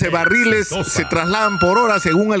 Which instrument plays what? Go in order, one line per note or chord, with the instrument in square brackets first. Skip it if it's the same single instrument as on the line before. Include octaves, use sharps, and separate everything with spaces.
[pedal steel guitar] F#6
[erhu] F6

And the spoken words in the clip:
de barriles se trasladan por hora según el